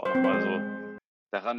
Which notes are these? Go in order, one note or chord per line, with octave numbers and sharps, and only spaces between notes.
C5
C4
C5
G#3